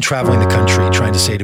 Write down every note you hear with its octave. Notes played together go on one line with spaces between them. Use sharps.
F#2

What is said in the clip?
traveling the country trying to say to